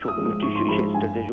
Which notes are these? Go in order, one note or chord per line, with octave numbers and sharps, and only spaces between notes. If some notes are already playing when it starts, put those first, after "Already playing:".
Already playing: E6
D#6
F3 G#3
D#6
G#2 C#6
C6
F3 G#3 B5
G2 G#5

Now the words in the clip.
çok müthiş şey strateji